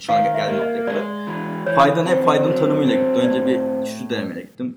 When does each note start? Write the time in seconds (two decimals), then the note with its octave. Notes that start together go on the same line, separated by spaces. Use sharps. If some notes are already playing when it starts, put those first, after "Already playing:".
0.09 D#3 F5
0.34 E5
0.48 A#3
0.61 D#5
0.87 G#3 D5
1.27 E3
1.66 E3 C#5
2.06 C4
2.45 F#3
2.85 C4
3.24 A2 D5